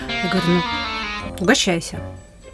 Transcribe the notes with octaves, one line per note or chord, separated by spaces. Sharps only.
A#3
B3
A#3
A3
G#3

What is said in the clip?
Я говорю, ну, угощайся.